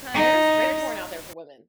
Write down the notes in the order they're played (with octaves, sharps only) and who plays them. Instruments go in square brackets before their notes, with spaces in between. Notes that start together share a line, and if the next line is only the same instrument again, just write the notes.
[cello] D#4